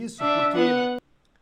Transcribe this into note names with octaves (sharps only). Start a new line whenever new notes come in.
D4 E5
B3 F#5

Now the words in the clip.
isso porque